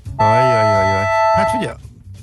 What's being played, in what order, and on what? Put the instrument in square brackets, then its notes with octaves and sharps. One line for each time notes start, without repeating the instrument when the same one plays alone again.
[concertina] E5 A5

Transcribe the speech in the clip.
Ajajajaj. Hát figyelj,